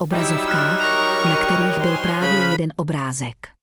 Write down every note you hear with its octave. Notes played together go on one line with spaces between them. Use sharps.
F#3 G3 D#4 E4 G4 E6
F6 F#6
G4 A#4 C#5 A#5 C#6 F#6
D#7 F7
C5 C#5 G#5 C6
C#3 F3 B5